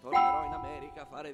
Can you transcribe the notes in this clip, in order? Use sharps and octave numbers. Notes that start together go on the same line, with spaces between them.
F4 F#5 G5 B5 E6